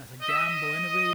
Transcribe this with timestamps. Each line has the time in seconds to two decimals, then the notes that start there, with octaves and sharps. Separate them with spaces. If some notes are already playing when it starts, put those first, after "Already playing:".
0.21 D#5
0.28 E5
0.36 D#5